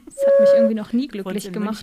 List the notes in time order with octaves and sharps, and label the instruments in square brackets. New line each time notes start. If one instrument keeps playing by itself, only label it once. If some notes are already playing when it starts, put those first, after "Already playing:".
[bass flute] C#5